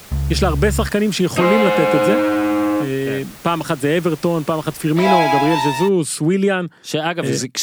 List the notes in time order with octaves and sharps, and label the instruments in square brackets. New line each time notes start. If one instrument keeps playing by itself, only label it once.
[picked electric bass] C#2
[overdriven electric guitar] D#4 C5
[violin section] E4 F5 G#5
A5 A#5